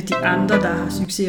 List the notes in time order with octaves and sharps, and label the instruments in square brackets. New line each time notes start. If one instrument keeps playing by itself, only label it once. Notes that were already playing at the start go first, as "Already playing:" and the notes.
[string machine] E2 B2 G3 D4 [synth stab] C5 E5
[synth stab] B4 D5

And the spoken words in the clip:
de andre, der har succes,